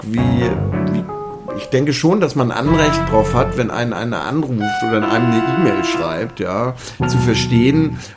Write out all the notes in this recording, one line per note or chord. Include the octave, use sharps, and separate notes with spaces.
C#2 F#2 D#4 C#5 G#5
C#2 F3 A#4 C#5 F#5
G1
D3 F#3 A3 E4
G#4
C5 D5
F#1 C#3 F3 E4
A4
F#5
E4 F4 F#5
D#2 B2 F#3 A5 F6